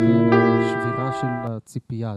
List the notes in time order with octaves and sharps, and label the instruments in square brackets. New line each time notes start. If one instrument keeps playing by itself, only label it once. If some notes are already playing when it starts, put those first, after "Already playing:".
Already playing: [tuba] A#2 [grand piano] E4
[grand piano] G4